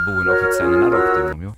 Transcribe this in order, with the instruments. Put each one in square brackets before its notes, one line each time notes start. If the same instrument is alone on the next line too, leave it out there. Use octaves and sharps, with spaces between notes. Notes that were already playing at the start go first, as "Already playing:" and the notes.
Already playing: [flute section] F6
F#4 A#4 C#5
C#4 F4 G#4
F#4 A#4 C#5 E6